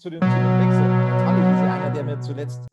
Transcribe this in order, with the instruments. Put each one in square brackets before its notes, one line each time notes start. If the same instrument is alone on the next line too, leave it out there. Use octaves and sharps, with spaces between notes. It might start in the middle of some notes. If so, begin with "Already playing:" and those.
[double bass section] B2 [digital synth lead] F#3